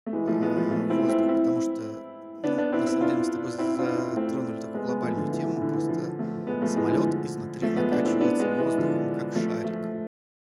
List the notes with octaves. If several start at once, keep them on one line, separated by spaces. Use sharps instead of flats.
A3
E3 G#3
F3 A3
G#3 B3
F3 A3
F3 A3
C4 E4
C4 E4
C4 E4
B3 D4
B3 D4
C4 E4
C4 E4
D4 F4
C4 E4
E4
D4 F4
C4 E4
A3 C4
G#3 B3
G#3 B3
F3 A3
D3 F3
E3
E3
D3
E3
D3 F3
F3 A3
G#3 B3
F3 A3
E3 G#3
D3 F3
F3 A3
G#3 B3
B3 D4
C4 E4
B3 D4
G#3 B3
E3 G#3
D3 F3
F3 A3
F3 A3